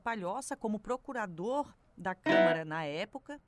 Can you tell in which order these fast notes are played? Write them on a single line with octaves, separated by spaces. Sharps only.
D#4 E4 B3